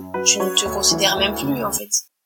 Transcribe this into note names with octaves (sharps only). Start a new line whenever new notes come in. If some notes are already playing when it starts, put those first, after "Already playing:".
Already playing: F#2
F#3 B4
F#3 C#5
D2
E3
D2
C#3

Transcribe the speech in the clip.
tu ne te considères même plus en fait